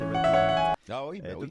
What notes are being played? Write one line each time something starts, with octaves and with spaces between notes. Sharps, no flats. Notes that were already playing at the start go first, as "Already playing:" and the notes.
Already playing: E3 C#4
F#5
E5
C#5 F#5
F#5
G#5